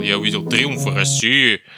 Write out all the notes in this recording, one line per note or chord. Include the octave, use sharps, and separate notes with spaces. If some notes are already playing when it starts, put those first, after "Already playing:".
Already playing: E3 G#3 B3
E3
G#3 B3
C#3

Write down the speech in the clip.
Я увидел «Триумф России»,